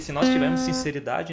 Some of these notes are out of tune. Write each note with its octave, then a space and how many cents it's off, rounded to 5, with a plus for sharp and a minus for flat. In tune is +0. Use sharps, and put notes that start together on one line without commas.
C4 -25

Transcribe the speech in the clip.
se nós tivermos sinceridade